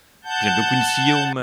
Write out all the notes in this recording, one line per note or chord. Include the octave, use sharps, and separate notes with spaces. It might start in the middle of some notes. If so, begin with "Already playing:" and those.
F#5 A5 G6